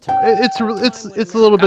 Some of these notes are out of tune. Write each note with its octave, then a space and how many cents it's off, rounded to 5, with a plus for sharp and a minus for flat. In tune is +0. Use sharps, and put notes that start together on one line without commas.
G5 -25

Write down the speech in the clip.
it's it's it's a little bit.